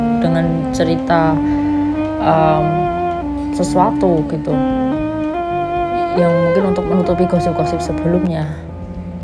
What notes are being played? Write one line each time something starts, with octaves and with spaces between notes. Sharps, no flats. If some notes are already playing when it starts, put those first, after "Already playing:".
Already playing: A#3
C4
D4
D#4
F4
D4
C4
D#4
F4
C5
G#4
F4
D#4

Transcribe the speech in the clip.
Dengan cerita um, sesuatu gitu yang mungkin untuk menutupi gosip-gosip sebelumnya